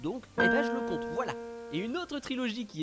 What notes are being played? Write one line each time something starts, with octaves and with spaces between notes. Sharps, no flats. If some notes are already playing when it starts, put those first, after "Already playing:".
A#3 G6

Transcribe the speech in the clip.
Donc, eh ben je le compte, voilà. Et une autre trilogie qui